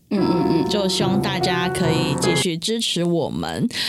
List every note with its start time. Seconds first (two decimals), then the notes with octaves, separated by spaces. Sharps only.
0.17 D#2 D#3 F#3 E4
0.38 F4
0.99 F1 E2 C#3 F3
1.41 F#4
1.83 F#1 F2 C3
2.24 G#4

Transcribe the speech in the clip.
嗯嗯嗯，就希望大家可以继续支持我们。